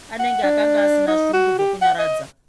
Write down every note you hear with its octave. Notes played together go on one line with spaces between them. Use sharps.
F#5
D4
D#4
F#4
G4
F#5
D#5